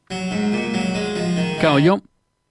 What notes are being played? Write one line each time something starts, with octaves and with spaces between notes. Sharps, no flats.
F#3
G#2
A#2
F#3
G#3
F3
D#3
D#3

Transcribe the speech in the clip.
Claro, yo